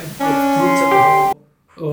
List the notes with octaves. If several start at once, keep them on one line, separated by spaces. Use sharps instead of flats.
C#4 D4
C6
G4